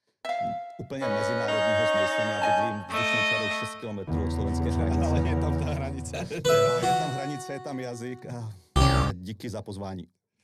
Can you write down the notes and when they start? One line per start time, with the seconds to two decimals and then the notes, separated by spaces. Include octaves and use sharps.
0.25 E5 F5
1.01 C#4 B4 D#5
1.48 C#4 D#4 G6
2.42 D#5 G#5 A5
2.90 A3 D#5
4.07 E2 C#3
6.45 B4 E5
6.83 F#4
8.76 C2 C#4 G4